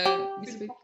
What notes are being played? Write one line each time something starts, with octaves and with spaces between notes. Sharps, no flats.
G4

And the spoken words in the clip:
mais C'est